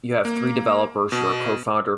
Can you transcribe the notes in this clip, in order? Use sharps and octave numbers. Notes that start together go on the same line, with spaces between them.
A#3
B2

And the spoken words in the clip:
you have three developers. You're a co-founder